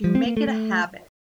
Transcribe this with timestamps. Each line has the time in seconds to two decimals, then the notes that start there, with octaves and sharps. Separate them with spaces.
0.04 F3
0.15 C4
0.26 A#3
0.37 A3
0.47 A3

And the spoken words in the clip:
You make it a habit.